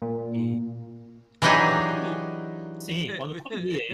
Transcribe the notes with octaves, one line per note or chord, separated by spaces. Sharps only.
A#2
E3 F#3 D4 D#4 G4 G#4